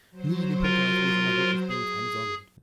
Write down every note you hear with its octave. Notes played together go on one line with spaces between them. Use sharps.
F#3 C5
F4 A#4
G#4